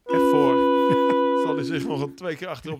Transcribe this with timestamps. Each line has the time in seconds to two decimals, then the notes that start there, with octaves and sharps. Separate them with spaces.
0.09 C#4 F4 B4